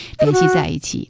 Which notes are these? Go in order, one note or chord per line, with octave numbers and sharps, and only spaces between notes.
D#5
A4
F#4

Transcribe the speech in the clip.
联系在一起。